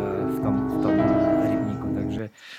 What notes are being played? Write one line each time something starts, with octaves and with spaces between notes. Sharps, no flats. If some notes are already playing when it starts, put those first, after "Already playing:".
Already playing: C2 C3 D#3 E4 F#4 G#4 A4
C3 D#3
C2
C3 D#3
D#4
C2 E4
C3 D#3
E1
E2 C3 D#3 G#3